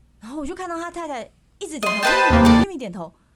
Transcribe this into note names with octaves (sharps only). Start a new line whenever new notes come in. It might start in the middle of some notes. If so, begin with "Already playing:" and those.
D#5 C6
B4 C5 D#5 G5 A5
D#2 C3 A#3
A4 D5